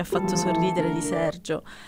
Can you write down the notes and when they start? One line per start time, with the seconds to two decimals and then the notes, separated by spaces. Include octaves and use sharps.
0.12 G3 A4
0.24 F3
0.35 F3
0.45 E3
0.78 D3 A#4
1.12 D5